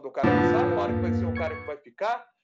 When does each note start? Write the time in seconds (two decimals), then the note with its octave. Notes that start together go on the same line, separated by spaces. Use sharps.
0.23 F#2 A2 D3 F3 B3
0.71 F5
0.87 E2 G2 A#3
1.36 C#6 G#6 C#7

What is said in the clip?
do cara que sai, hora que vai ser o cara que vai ficar.